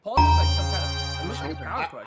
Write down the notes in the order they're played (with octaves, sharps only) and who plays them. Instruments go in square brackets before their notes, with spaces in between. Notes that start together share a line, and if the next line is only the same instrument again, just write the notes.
[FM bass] E2 [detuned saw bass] C#3 [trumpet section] C5 G5 [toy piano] A#5